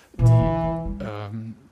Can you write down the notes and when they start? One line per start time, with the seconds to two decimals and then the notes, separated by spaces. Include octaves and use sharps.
0.19 A#2 E3
0.41 D3
0.64 F3
0.85 G3